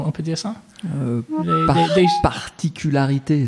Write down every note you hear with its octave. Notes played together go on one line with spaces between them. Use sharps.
D#4
E6
G#5
D5
G#5